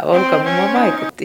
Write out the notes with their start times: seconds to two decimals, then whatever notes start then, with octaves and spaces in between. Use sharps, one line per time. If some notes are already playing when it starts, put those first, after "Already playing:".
0.13 C4
0.44 C#4
0.76 D#4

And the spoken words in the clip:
Olga mummo vaikutti